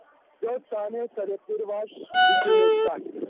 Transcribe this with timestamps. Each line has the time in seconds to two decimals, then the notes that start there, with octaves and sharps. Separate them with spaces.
2.15 F#5
2.45 A4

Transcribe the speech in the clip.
Dört tane talepleri var hükümetten.